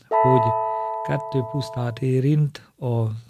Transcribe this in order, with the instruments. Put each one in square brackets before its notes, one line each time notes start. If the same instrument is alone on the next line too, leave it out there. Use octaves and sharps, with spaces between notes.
[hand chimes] A4 E5 A5 B5 B6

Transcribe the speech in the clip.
hogy kettő pusztát érint az